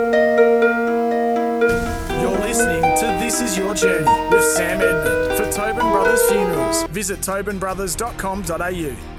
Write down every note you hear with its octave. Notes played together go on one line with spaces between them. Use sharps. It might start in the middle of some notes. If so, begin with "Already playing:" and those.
Already playing: A#3 A#4
D#5
A#4
A#4
E4
D#5
E4
A#4
E4
B3 G4
A#3
G#3
E4
A#3
B4
D#4 G5
G4
E4
E5
A#4
A#5
A#4
E5
A#4
B4
G4
G5
D#4
E4 B5
G#4
A#4
B4
A#4
G4
G#4
E4 G#4